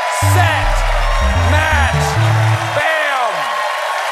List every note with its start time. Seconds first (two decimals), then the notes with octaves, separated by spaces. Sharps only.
0.22 G2
0.63 D1
1.21 C2
1.35 F2
1.72 D#2
1.93 D3
2.16 A2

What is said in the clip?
set, match, bam!